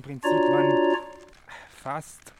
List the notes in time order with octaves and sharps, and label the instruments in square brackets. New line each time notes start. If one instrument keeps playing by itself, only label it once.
[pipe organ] D4 F4 F#4 C#5 D5 A#5